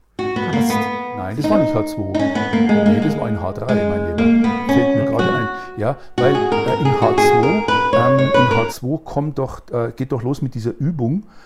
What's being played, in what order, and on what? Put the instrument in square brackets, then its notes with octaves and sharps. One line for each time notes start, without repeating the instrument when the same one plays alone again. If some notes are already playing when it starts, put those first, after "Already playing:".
[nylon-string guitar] F#4
B3
A#3
B3
D#4
D#4
C#4
B3
A#3
G#3
A#3
G#3
G#3
A#3
B3
C#4
F#4
F#4
G#4
A#4
A#4
G#4
F#4
G#4
A#4
B4
C#5
C#5
B4
A#4